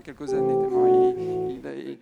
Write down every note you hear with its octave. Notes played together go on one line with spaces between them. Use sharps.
C3 E3 A3 C4 G4
B2 A3 D4 F#4
A2 E3 A3 F#4